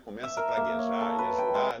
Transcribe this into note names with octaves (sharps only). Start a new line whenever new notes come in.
E5
A#4
A#3
C#5
A4
B4
G5
G#3